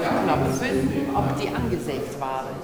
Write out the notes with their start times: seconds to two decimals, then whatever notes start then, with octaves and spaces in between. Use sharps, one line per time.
0.11 C#4
0.21 D4
0.34 F2 C#3 C#4
0.47 C4
0.61 B3
0.70 C#4
0.75 F2 C#3 C4
0.96 C#4
1.17 E2 C3 D4
1.26 C#4
1.36 D4
1.58 E2 B2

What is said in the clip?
abklopfen, ob die angesägt waren.